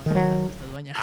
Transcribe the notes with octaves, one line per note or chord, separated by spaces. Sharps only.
D#3 F#3 G#3